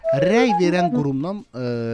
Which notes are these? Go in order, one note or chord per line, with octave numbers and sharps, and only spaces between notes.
E5
C#5
A#4
G#5
D#4
F5
B3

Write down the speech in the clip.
rəy verən qurumdan e,